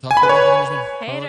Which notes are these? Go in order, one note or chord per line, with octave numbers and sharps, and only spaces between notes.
G#5
B5
B4
C#5